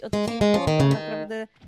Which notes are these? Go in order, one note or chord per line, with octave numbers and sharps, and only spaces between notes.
G#3
A#3
G#3
F3
D#3
C#3
D#3